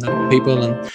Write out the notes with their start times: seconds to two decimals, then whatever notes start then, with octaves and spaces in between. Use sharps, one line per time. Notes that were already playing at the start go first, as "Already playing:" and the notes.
0.07 C3 E3 A3 C5
0.56 D5